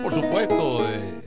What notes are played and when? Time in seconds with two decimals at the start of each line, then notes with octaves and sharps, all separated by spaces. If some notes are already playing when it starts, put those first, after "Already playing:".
Already playing: B3
0.12 E4
0.22 D#4
0.32 G4
0.50 E4 G#4
0.78 A#3 G#4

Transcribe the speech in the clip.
por supuesto. eh,